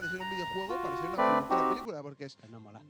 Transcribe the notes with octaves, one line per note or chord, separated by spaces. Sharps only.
F#6
A#5
F4 F#4
A3 C4 B4 D5
C4 D#4 F#4 G4